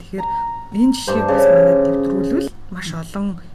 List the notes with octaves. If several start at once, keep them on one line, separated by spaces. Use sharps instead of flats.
A#5
G2 C5
C#3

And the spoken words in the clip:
Тэгэхээр энэ жишгийг бас манайд нэвтрүүлвэл маш олон